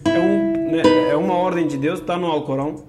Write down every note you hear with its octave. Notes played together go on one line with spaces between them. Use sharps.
E4
D#4 B4